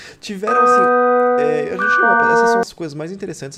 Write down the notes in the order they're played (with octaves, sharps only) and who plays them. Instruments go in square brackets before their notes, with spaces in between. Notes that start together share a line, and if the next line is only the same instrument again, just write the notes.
[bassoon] B3 [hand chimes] D#6 G6
[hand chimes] D6 F#6 G6
[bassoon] A#3